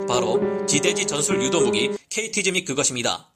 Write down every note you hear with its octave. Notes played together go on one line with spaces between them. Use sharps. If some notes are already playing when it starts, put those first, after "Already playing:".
Already playing: G3
F#3
G#3
G3
G3
G#3
G3
G#3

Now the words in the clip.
바로 지대지 전술 유도 무기 KTSSM이 그것입니다.